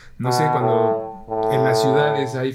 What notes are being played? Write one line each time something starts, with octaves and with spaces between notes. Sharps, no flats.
B2
A2
A2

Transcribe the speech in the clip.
no sé, cuando en las ciudades hay